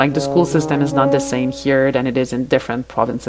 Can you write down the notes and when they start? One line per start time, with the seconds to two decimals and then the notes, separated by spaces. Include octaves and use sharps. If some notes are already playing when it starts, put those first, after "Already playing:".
0.11 C#3
0.51 D#3
0.91 C#4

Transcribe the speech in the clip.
Like the school system is not the same here than it is in different provinces